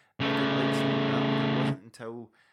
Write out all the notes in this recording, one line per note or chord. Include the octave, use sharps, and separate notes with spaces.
C#3 A3